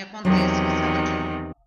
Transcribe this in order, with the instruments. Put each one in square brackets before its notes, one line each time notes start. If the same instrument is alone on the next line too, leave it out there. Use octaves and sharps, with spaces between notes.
[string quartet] E2 C3 D#3 [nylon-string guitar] F#3